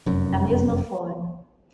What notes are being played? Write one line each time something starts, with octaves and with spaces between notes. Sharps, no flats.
F1 F#2